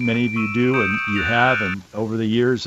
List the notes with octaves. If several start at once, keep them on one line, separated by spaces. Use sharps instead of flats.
D7
C#6 E6 D#7 E7
C#6 D#6 G6 C#7 D7 E7
F#6 G6 A6 A#6 F7
F6 G6 A#6 D7 D#7